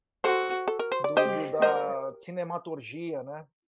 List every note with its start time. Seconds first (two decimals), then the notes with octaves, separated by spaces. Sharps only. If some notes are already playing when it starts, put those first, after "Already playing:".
0.24 F#4 A4 C5
0.68 A4
0.79 A#4
0.92 C5
1.04 D5
1.16 G4 C5 D#5
1.62 A#4 C5 D#5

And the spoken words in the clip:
do, do da cinematurgia, né,